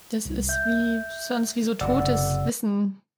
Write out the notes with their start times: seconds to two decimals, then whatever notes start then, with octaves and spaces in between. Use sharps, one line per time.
0.25 C2
0.49 E5 G6
1.81 F#1 C3 D5 F#5 E6